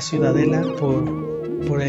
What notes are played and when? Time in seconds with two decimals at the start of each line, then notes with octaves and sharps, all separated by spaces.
0.14 C2 C3 D#3 A#4
0.22 F4
0.32 D#4
0.41 A#4
0.50 C5
0.86 D#2 D#3
1.22 A#4
1.39 F4
1.57 D#2 D#3 D#4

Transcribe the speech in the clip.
ciudadela por, por el